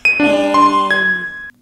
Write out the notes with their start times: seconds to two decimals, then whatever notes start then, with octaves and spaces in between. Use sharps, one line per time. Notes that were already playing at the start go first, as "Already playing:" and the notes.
0.05 D#7
0.20 D4
0.54 C6
0.91 G#6